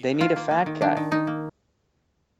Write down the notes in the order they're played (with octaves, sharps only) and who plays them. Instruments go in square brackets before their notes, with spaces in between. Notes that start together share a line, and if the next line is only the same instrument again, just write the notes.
[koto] D#3 F4
A#3
A#3
D#3
D#3 D4
D#3
D#3 D#4
A#3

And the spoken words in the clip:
They need a fat guy.